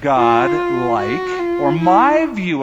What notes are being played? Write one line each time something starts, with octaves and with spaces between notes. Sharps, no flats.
F4
F#4
F4
E4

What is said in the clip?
God like, or my view